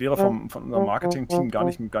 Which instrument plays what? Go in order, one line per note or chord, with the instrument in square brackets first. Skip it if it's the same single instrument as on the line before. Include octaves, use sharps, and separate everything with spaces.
[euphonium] G3
G3
F3
F3
F3